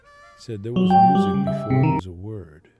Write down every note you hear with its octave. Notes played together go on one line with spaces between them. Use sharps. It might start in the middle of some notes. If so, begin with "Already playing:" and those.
F#3
G5
G3
C#3
E5
C3
D#3